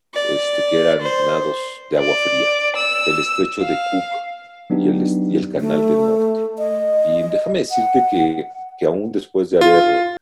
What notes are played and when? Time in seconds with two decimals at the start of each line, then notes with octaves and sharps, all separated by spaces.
0.12 D5
1.02 C5
1.99 D5
2.76 E6
3.62 F5
4.70 F#3 B3 D4 D#4 G4
5.60 A3
6.58 D#5
7.71 F#5
9.61 F4